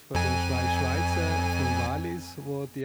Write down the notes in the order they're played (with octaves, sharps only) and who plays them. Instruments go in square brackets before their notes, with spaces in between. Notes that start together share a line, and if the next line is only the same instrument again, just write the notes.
[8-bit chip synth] F2 G#5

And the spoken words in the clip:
von den Schweizer von Wallis, wo die